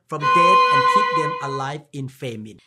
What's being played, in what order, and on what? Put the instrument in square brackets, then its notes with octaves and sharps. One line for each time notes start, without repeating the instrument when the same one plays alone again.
[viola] B4 C6